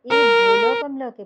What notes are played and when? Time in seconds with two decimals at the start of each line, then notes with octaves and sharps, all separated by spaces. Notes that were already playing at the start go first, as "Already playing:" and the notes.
0.10 A#4